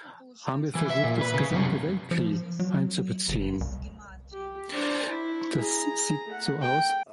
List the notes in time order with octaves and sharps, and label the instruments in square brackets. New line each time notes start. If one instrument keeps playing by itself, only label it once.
[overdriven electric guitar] E3
E5
A#2
B4
C#3
F#2 C3
[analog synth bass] F3
F#3
G1
C2
[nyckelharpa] G4
D4 C5
E4
G#4 A#5
A3 F#5
G5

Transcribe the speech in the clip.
haben wir versucht, das gesamte Weltkli einzubeziehen. Das sieht so aus.